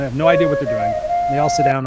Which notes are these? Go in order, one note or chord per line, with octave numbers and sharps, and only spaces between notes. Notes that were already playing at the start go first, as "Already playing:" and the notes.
C#5
D#5
F5
D#5
D#5
F5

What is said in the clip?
I have no idea what they're doing. And they all sit down.